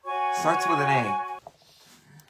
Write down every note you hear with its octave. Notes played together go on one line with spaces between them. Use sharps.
F#4 C#5 G#5 C#6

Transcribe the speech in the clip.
Starts with an A.